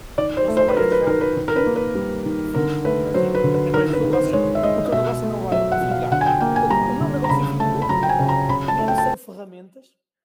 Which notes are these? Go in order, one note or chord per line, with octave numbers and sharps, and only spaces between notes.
D#3 D5
C5
A3
C5
B4
F#3 A#4
B4
D#3 A#4
B4
D#3
A#4
B4
A#3
B4
G3
D#3
D3 A#4
A3 B4
F#3 C5
B4
D3
B4
D#3 A#4
B4
D#3
C5
G#3 C#5
E5
G#3 D#5
D#5
B2 E5
A3
F#3 E5
F#5
B2
F5
D3 F#5
G#5
G5
A#3 G5
G#5
G3 A#5
D3
A#5
C#3 B5
A3 A5
B5
F#3 A#5
G5
G#5
C#3
A#5
C#3 B5
A5
A3
G5
A5